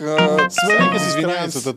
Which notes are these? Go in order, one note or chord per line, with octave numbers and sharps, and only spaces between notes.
F#1 F#2 F3 A#4
C5
F5
D#5
F#1 F#2 F3 C#5
D#5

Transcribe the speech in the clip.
а, Свалиха си страницата.